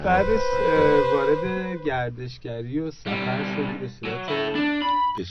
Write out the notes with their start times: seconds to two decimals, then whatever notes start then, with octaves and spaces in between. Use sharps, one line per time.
0.11 B4 C5
3.07 B1 G3
4.05 F#3
4.28 E4 A4
4.55 D4
4.82 B5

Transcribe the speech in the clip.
بعدش وارد گردشگری و سفر شدی به صورت به